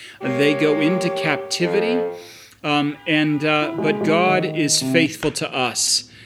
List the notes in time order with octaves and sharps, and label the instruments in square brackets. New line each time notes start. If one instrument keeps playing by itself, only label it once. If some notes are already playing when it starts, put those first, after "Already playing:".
[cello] G#3 A#3 [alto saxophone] G4 [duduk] C#5
[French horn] F2 [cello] F3
[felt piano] E4
G#3
G#3
D#3
C3